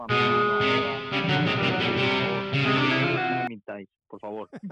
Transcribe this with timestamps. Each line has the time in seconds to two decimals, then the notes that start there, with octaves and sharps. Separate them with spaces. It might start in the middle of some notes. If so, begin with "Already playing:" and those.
0.09 B2 G#3
0.61 C3
1.12 C#3 G3
1.28 D3 F#3
1.46 C3 G#3
1.57 G3
1.63 C3
1.70 F#3
1.80 B2 G3
1.97 C3
2.53 C#3
2.65 C3 G#3
2.77 D4
2.91 E4
3.03 F4
3.17 F#4